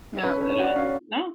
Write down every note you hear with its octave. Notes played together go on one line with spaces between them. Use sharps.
C#4 B4
C#4 A4
C#5
F#4 D5
C#4 F5